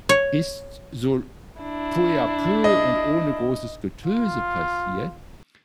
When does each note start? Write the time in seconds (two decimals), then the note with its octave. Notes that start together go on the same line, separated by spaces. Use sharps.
0.09 C#5
1.62 D4 E4
2.64 D#5
4.05 F4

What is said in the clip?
ist so peu à peu und ohne großes Getöse passiert.